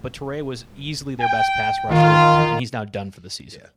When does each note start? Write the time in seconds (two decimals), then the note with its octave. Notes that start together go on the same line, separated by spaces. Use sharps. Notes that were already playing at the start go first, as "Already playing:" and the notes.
1.20 G5
1.90 D#3 F4